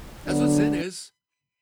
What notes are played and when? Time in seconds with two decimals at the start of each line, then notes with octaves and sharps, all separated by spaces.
0.25 D3 F#3 B3 D4